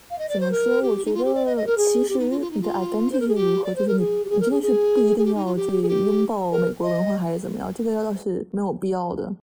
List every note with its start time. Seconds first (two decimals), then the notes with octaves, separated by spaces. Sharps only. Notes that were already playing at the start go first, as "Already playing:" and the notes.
0.10 F5
0.18 D#5
0.29 D5
0.40 C5
0.51 A#4
0.82 G4
1.05 D#4
1.14 F4
1.25 G4
1.34 D5
1.46 D#5
1.56 D#5
1.67 A#4
1.77 G#4
2.09 G4
2.19 D#4
2.30 F4
2.41 F4
2.51 D#4
2.61 F4
3.12 C5
3.20 A#4
3.28 G#4
3.35 G4
3.64 D5
3.75 C5
3.87 A#4
3.99 G#4
4.24 G4
4.29 G#4
4.40 A#4
4.51 G#4
4.62 G#4
5.18 G#4
5.25 G4
5.35 D#4
5.45 F4
5.56 G4
5.82 G#4
5.88 G4
6.51 A#4
6.83 D#5